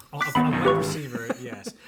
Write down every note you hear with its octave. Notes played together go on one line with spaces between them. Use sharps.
D6 F#6 B6
D#2 B3 B5
F#2 B2 D#3
G#1 C#2 G4 B4 C#6